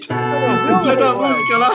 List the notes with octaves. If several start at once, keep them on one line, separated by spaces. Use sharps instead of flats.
B2 A4
C#6